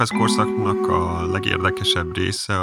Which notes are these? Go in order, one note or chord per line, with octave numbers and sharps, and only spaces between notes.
G#3 A3 B3 F#4